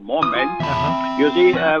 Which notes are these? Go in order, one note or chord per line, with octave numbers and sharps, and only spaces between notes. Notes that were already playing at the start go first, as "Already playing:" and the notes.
E3 D#6
F4 G#5
E2 E5 A5 B5
C4
F3 C#4 F#5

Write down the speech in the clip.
moment. Uh-huh. You see, uh,